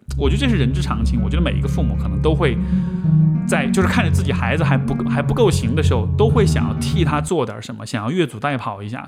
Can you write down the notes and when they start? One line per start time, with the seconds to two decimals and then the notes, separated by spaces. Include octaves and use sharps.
0.08 C#2
0.24 C#2
0.39 C#3
0.54 C#3
0.70 C#2
0.86 F#3
1.01 C#2
1.17 F#3
1.32 C#2
1.47 C#3
1.63 F3
1.79 C#2
1.94 F3
2.10 C#3
2.25 C#2
2.41 F3
2.57 F#3
2.72 F#3
2.87 F#3
3.04 D#3
3.19 F#3
3.35 A#3
3.50 A#3
3.65 F#3
3.81 F2
3.96 C#3
4.12 F2
4.27 F#3
4.42 F#3
4.58 C#3
4.74 A#3
4.90 A#3
5.05 C#3
5.20 C#3
5.36 C#3
5.52 F2
5.68 C#3
5.83 F2
5.99 C#3
6.13 C#3
6.29 D#2
6.45 D#2
6.60 D#2
6.76 C#3
6.91 D#2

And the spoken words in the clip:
我觉得这是人之常情。我觉得每一个父母可能都会。在就是看着自己孩子还不够还不够行的时候，都会想要替他做点什么，想要越俎代庖一下。